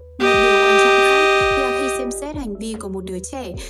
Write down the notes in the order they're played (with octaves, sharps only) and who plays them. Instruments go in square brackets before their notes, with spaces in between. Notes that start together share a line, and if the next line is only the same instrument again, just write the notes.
[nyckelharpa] G4 D#5